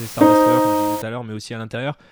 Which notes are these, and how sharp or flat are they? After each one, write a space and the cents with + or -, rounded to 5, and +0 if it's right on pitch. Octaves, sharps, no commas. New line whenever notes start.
D#4 +0 C5 +0